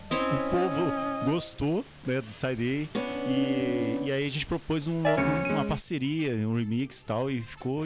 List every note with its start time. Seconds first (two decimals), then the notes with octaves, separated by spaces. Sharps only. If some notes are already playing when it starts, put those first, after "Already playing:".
0.11 C4 C#4 E4 C#5 D#5
2.95 B3 C#4 D4
5.05 A#4 D5 E5 G#5
5.18 D2 C#3 C#4 C#7
5.45 G#3 D#7